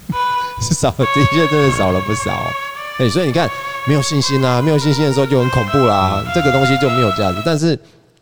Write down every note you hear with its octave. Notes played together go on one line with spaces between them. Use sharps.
B4
C#5
C#5
D5
C#5
C5
B4
A#4
C5
E5
F5
E5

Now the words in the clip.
少的确真的少了不少。哎，所以你看，没有信心啦，没有信心的时候就很恐怖啦，这个东西就没有价值。但是，